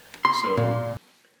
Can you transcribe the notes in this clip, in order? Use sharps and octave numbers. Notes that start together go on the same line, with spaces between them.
C6
A#2